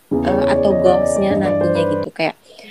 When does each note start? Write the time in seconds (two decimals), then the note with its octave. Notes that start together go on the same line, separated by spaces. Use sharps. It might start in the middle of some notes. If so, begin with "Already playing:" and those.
0.11 E2 C#3 E3
0.26 C#5
0.42 C#5
0.56 D5
0.71 D#5
0.86 D5
1.01 D#5
1.16 D5
1.30 G2 E3 D#5
1.45 D5
1.61 C5
1.75 B4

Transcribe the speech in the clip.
uh, atau goalsnya nantinya gitu kayak